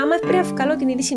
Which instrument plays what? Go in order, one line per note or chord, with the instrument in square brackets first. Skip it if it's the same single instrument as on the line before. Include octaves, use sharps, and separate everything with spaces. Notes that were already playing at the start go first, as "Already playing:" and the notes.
Already playing: [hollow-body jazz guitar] A4
D3 G3
F2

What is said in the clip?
άμα πρέπει να βγάλω την είδηση